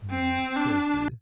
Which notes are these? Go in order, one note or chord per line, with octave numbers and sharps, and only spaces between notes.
C4
D4